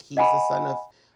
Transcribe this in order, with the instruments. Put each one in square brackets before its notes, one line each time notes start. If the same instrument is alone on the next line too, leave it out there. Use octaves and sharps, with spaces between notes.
[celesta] D#5 F#5 G#5 B5